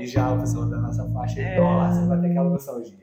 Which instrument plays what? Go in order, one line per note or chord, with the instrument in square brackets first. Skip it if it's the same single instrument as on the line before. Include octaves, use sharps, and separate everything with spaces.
[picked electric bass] A1 A#2 D4
[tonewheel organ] F3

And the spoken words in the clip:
E já o pessoal da nossa faixa, é. nossa, vai ter aquela nostalgia.